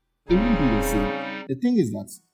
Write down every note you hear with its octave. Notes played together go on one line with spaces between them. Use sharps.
D#1 C#3 G3 C4 D#4 G#4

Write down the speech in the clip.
It won't be the same. The thing is that